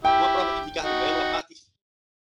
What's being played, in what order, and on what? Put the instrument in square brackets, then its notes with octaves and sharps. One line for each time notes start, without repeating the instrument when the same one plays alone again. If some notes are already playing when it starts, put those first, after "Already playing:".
[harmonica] E4 G4 [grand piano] G5
[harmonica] D#4 F#4